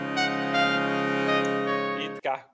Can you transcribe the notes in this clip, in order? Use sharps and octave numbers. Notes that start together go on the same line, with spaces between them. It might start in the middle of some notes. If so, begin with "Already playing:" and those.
Already playing: C#3 F3 G#3 D#4
F#5
F5
D#5
C#5